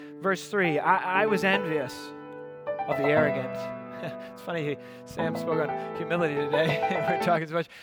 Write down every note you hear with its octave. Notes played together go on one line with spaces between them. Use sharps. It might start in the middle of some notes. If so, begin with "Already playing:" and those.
Already playing: D3
G4
D3 A3 G4
A4
B4
D5
G5
E5
E5
B2 G3 B3 E5
A2 E3 B3 B4
E5
A4
G4
A4
G4
A4
B4
E5
G5
E5
G4
A3 A4